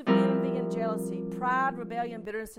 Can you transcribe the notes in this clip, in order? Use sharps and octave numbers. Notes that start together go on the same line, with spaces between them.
F3 G3 C4 E4 A#4